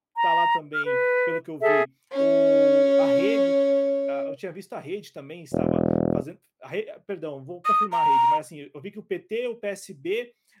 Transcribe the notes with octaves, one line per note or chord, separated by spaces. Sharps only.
A#5
F6
B4
G#4 A4 E5
C#4 C#5
E1
D#6
A#5